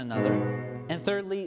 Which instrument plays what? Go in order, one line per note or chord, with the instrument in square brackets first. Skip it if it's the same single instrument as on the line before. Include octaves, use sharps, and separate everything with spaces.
[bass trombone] G#2 [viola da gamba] B2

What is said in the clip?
another. And thirdly,